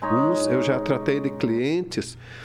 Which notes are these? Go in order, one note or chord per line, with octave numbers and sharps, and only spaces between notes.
G#3 D#4 C#5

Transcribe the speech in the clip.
Uns eu já tratei de clientes